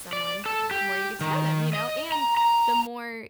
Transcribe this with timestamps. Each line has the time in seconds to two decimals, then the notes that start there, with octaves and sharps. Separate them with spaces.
0.13 D5
0.46 A4
0.71 G4
1.21 D#3
1.73 D#5
2.12 A#5
2.37 A#5